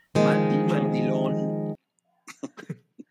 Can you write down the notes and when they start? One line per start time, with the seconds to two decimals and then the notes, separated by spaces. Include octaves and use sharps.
0.15 D#3 F3 G#3